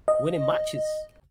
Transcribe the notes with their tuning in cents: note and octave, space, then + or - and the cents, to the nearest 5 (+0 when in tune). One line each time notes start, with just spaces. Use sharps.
D#5 -10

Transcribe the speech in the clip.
winning matches.